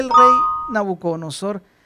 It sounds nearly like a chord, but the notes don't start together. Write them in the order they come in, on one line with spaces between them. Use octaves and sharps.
A#5 D#6 C6